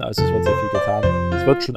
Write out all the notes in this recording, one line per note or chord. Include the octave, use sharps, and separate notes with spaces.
F2 C3 F3 A4
C5
D5
F2 C3 F3 C5
F4